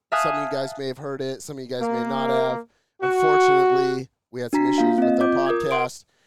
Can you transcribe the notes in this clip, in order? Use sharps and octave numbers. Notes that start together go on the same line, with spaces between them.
E5 F5 G#5 A5 D#6 F#6
A#3
F#4
D4 F#4 A#5 B6
A#3 F4 F5
C4 D#5
F4 D6 G6
A#4 D#6 G#6
F#5 C6 D7